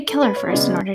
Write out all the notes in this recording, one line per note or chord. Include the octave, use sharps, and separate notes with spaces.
A4
B4
C#5
C#3 G#3 B3 D5